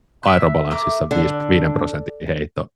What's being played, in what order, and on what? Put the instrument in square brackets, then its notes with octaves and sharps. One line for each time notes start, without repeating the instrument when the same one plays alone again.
[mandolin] E5 E6 F#6
A3 A#4 D6
[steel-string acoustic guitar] D3 [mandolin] D4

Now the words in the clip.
aerobalanssissa 5, 5 prosentin heitto,